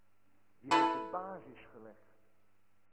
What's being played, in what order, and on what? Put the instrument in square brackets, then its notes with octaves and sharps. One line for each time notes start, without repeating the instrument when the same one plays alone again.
[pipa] E4 A4 B4